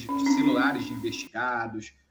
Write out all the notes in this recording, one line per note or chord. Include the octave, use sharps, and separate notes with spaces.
C#4
C4 D4
C#4